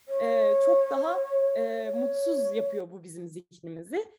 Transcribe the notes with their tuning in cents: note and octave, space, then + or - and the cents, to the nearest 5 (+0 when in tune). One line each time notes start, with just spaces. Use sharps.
C#5 -25
C#5 +10